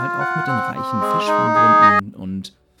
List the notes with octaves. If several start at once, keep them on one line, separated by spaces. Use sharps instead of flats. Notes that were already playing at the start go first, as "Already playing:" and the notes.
Already playing: F4
F#5
C4
C4
G#3
D#4
G#4
D#5